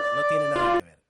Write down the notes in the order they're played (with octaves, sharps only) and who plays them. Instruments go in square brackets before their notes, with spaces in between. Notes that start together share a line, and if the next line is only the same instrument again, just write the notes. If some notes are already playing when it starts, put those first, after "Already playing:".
Already playing: [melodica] D5
[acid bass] F4